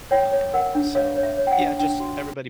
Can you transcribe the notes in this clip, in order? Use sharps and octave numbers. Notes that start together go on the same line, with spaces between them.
C#5 G5
C#5
A#4 F#5
D4
C#5 F5
C#5
E5
C#5
G5
F#5
D4
D4 G5
F#4